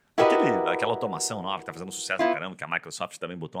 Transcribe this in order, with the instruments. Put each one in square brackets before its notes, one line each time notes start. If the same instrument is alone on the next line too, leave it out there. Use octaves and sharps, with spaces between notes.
[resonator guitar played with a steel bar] E4 F#4 G4 A#4 B4 D#5
B3 E4 F4